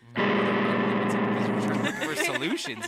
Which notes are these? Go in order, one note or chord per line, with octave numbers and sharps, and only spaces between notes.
A#2 G3 G#3